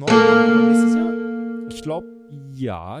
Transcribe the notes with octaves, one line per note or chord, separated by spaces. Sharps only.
A#3 A4